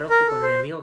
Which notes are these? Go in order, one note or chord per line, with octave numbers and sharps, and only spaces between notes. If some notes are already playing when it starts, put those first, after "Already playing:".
A#4
A4
C5